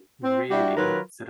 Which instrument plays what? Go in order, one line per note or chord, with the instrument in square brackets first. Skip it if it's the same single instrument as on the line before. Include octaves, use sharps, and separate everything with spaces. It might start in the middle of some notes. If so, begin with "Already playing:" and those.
[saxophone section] C4
G3 D4 E4 F#4 G4
D#3 F#3 F4 A#4 B4